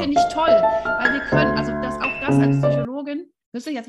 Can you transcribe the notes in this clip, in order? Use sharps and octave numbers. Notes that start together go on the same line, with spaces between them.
F5
E5
A5
F6
G#6
D2
E7
C#3
D5